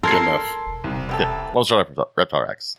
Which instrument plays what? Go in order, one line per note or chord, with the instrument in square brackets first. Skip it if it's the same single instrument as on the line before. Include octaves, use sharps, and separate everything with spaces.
[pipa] A4 [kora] A#4 [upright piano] C6 G#6 C7
[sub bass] E1
[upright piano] C2
[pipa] E3 G4 A4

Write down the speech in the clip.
Good enough. Yeah, Lone Star Reptile, Reptile Racks.